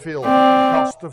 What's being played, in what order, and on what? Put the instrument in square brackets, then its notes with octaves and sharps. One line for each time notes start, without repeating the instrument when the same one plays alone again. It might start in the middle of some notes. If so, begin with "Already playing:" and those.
[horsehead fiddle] C4 D5